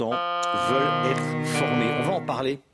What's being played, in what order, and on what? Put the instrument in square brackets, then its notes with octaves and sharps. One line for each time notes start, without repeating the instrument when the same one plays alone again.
[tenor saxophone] F3
[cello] B2 D#3
[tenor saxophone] D3